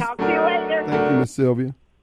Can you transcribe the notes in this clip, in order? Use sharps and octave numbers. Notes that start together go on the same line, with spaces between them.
F#3 A3 D4 F#4 A#4
F#3 A3 D4 F#4 A#4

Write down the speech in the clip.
Talk to you later. Thank you, Miss Sylvia.